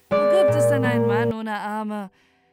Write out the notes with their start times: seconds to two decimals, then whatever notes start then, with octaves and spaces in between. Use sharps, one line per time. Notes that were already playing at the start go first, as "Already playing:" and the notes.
0.11 G#3 D5
0.48 A#2
0.84 A#3